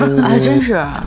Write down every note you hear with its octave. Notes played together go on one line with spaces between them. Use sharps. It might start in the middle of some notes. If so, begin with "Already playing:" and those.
Already playing: C#3
C3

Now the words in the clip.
啊，真是，